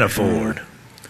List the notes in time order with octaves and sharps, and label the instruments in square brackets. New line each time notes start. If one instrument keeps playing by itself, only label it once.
[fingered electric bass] A2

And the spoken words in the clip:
afford.